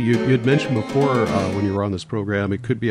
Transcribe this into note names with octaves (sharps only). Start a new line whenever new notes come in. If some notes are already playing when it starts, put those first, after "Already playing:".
Already playing: D#4
C3 F#3 A3
A3
D#3 G#3 C4
C#4
C4
C#3 G#3 A3
C4
A3
C#3 E3 G#3 A3
C#4
D#4